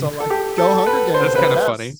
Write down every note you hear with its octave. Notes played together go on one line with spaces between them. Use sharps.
A4
G4
A4
B4
C5
B4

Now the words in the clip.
So like go Hunger Games. That's kinda funny.